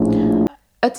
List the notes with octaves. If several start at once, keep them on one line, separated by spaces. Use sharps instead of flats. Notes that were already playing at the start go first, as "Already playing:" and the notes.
Already playing: A#1 A2 F3 A3 C#4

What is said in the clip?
Het